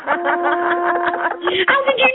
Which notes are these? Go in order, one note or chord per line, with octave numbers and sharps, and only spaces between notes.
F4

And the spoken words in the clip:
How did you